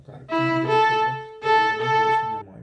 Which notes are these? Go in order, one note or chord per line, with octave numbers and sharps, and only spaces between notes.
E4
A4
A4
A4